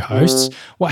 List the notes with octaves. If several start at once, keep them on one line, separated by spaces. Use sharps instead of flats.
C3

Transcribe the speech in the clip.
hosts, what